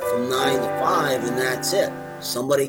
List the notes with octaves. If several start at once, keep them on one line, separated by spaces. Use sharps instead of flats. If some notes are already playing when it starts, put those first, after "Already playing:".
G1 B4 D5
F2 D3 G4 B4
G1 G4
F2 D3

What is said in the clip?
from nine to five and that's it. Somebody